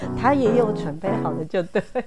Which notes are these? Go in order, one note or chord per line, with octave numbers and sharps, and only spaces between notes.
F#2 B2
D#3 F3 G#3 A#3 C4 F4
C#3 B3 E4 D5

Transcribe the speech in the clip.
他也有准备好的，就对